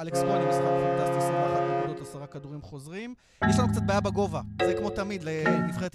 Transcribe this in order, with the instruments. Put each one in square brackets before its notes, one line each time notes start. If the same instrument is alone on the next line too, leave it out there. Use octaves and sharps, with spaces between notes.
[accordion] C#3 F3
[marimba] D#2 G#2 E3 G#3 A#3
F4 A4 C5 C#5 F#5
F3 A#3 F#4 D#5